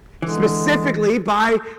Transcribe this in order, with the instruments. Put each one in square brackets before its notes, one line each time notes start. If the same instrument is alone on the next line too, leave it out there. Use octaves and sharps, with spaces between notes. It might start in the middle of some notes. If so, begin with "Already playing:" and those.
[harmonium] D3 [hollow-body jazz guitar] E3 [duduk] G#3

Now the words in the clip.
specifically by,